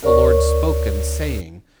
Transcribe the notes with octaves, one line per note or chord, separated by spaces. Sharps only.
D2 A#4 C#5 D5 C#6